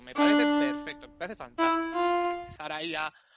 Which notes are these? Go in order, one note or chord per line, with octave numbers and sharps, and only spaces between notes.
D4
E4
F4